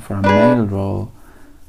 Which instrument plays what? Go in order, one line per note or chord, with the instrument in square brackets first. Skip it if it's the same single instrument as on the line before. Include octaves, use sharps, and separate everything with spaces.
[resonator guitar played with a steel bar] D4
B4
G#4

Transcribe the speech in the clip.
for a male role,